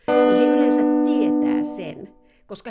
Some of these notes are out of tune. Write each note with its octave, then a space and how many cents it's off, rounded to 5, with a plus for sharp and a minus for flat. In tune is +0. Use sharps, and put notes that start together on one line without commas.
B3 +0 D4 +30